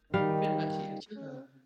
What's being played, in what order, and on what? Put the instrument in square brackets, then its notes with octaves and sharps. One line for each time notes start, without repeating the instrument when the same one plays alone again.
[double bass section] D#3 [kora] G3 F5